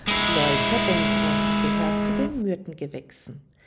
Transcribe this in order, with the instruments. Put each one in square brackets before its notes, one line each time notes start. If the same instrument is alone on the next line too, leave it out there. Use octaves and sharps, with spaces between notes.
[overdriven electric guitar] G#3 E4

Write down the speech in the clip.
leucadendron gehört zu den Myrtengewächsen.